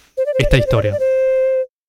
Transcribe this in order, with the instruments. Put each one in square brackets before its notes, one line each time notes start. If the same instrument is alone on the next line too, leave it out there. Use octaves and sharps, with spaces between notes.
[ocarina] C5
D5
C5
D5
C5
D5
C5
D5
C5
D5
C5